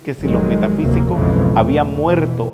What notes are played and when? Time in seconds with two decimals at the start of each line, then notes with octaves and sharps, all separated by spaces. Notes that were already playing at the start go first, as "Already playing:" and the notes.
0.20 F1 D#3 F#3 G#3
0.82 F1 D2 C3 F#3 A#3
1.13 B1 F2 G#2 C#3 E3 G#3
1.52 E2 A3
2.03 B2 E3